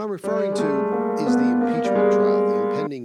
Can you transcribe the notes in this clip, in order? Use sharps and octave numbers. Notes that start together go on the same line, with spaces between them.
G3
G#3
A3
A#3
B3
A#3
G3
G#3